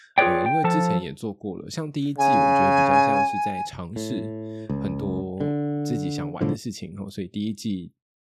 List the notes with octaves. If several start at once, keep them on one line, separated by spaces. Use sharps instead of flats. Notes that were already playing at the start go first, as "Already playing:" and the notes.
F4 G#4 B4 C#5 D5 G5
G5
F3 A4 A5
C#3 G#5
A2
C#2
D3
B1 A2 D3 F3